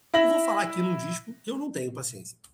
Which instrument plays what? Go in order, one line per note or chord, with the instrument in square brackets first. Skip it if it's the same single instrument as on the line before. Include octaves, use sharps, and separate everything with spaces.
[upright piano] E4 E5 A#6 F#7